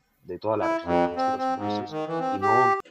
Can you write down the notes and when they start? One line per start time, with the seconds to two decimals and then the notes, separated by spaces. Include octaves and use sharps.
0.61 E4
0.84 F2
1.16 C4
1.38 C4
1.56 G#2
1.90 D#3
2.07 E3
2.19 C4
2.42 G4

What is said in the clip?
de toda la región que busque los intereses y no.